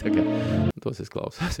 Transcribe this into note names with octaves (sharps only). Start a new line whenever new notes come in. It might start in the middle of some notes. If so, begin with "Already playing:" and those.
Already playing: A#2 A3 C#4 D#4
F#2 C#3 F3 A3 F4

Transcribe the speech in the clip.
Tagad, tos es klausos.